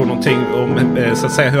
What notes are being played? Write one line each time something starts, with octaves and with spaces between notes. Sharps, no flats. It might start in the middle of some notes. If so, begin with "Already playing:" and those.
Already playing: A#2 G3 B3 E4
G#4 A#4
C#3 E3 G#3 B3
A4 B4
A4 B4
A4 B4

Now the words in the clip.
någonting om eh, så att säga, hur